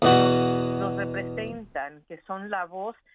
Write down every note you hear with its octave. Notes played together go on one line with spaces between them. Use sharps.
E2 B2 F#4